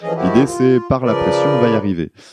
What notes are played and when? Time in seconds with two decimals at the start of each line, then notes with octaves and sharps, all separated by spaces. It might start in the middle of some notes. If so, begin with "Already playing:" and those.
0.01 E3 F3 A3 C#4 G#4 D#5
0.15 D#3 F3 E4 F#4 G4
0.45 F4
1.04 C#3 F3 A#4 B4 D5